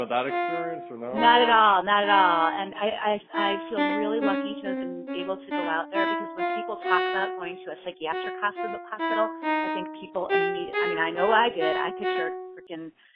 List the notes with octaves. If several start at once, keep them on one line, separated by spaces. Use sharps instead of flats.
F4
D#4
D#4
E4
D4
C#4
C4
C#4
D4
E4
F4
F#4
F#4
F4
E4
D#4
G4
G#4
G4
F#4
F#4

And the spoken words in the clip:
about that experience or no? Not at all, not at all. And I, I, I feel really lucky to have been able to go out there because when people talk about going to a psychiatric hospital, I think people immediately, I mean, I know I did. I pictured freaking,